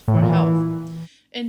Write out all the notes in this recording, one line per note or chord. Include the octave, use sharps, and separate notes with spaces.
A2
E3
A#2
E3